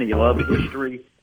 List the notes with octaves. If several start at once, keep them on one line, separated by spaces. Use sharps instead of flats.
D#2
F6